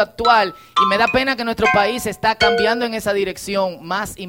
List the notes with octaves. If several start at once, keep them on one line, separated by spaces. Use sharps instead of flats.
E6
C6 D6 E6
D#7
F#5 C6 G6 C7 D#7
A#4 F5 F#6 C#7 G7
F#6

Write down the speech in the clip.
actual y me da pena que nuestro país está cambiando en esa dirección más y